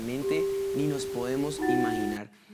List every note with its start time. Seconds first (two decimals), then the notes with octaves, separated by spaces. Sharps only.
0.22 G4
1.58 D#4 F4 F#4 F#5 A6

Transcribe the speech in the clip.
mente, ni nos podemos imaginar.